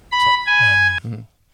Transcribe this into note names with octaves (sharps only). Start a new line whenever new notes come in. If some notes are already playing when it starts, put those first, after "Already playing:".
B5
G#5